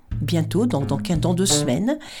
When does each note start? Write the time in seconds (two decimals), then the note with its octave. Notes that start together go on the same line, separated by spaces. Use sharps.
0.11 A2
0.80 G#2
1.15 B2
1.50 D3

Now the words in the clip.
bientôt, donc dans, dans deux semaines,